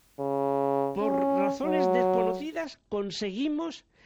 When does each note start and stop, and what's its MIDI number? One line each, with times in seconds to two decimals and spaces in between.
0.19 0.93 49
1.01 1.54 61
1.65 2.42 54